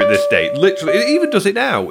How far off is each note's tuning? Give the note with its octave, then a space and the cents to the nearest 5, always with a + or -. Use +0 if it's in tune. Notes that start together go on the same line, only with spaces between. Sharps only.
D5 -25
D5 +25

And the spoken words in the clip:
it this date. Literally, it even does it now.